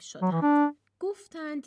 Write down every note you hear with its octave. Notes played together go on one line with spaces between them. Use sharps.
F#3
E3
D4